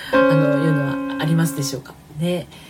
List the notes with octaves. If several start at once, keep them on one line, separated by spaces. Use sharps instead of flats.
C#4 C5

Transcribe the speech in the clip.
あのいうのはありますでしょうか？ね。